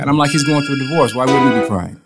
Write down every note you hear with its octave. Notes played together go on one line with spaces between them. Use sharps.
F6 G#6 D7 E7
E4 G4 B4 F#5 B5 D#6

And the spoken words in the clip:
And I'm like, he's going through a divorce. Why wouldn't he be crying?